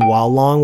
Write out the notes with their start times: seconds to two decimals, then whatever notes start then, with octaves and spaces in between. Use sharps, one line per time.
0.01 G5